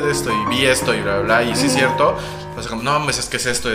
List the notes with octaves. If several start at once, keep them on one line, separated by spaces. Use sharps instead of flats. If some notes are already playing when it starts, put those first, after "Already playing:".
Already playing: C#2 F3 C6
C#2
C6
G2 C#6
G#1
F3
G#1
G#5
A#5